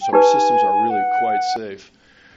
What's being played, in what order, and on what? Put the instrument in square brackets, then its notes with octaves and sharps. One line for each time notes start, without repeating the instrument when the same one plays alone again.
[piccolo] G5
[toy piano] D#4 G4 B4 [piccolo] G#5
[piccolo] F#5